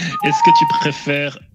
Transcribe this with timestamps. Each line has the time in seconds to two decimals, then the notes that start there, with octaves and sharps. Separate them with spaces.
0.11 D#6
0.20 G#5
0.30 A5
0.40 A#5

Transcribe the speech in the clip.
Est-ce que tu préfères